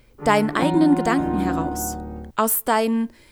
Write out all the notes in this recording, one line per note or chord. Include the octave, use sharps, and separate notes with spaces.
D3
E3 F#3 C#4 F4 F#5 A#5
D1 D4 D#4